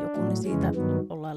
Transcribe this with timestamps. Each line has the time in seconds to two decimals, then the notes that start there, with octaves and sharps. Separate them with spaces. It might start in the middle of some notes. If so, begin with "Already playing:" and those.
Already playing: D4
0.16 A2 F#3
0.45 F2 C#3 E3 G#3 C#4
0.75 G2 D#3 F#3 B3